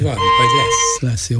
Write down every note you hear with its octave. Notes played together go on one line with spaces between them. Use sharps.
A#4 C6